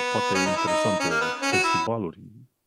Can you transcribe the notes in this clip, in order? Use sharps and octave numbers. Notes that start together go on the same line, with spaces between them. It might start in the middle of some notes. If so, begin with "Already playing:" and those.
Already playing: B3
C#4
D#4
E4
D#4
C#4
A#3
B3
C#4
F#4
E4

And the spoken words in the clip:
foarte interesante, festivaluri